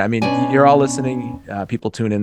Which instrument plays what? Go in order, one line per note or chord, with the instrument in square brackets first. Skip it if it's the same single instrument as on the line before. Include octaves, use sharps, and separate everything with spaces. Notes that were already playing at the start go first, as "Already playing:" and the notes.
[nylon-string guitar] B2 C#4 D4 D5 G#5